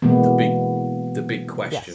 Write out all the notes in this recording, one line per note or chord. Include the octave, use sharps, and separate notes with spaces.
B2 E3 G#3 A#3 B3